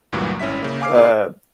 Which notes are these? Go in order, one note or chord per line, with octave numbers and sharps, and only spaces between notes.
D2 G2 A#2 E3 F#3 G3
G#1 C#4 E4 E5 B6
C#3 A#3
F5 G#5 D6 F6 C7
B3 E4 F4 G#4